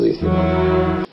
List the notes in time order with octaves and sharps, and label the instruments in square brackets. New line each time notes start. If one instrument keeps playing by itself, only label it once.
[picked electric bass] E2 [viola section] D#3 F#3 E4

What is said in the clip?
XIX.